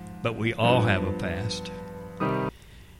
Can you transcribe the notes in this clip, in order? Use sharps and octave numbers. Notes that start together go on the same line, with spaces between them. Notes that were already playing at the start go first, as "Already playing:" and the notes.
Already playing: G#2 F3
G2 F3 B3
C3 D#3 G3 D#6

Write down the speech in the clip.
but we all have a past.